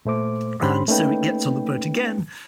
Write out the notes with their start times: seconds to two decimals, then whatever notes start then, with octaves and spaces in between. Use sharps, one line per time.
0.05 A#2 A3 C5 D6
0.63 G#2 C#4 G4 C5 B5 C6
0.88 A3 A#3 C#4 D#4 B4 G5